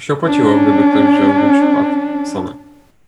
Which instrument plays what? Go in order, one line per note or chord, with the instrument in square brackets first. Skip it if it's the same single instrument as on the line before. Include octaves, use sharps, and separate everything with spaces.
[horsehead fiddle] C#4 D4